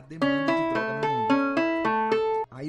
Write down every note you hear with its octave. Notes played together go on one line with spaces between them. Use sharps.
C#4
E4
A3
A4
C#4
E4
A3
A4